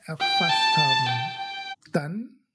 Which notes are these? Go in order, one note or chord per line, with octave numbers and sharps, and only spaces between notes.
G5
A5
G5
G5